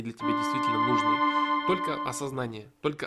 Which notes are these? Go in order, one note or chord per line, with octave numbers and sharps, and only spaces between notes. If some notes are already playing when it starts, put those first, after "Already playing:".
D4 C6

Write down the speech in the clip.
для тебя действительно нужны. Только осознание, только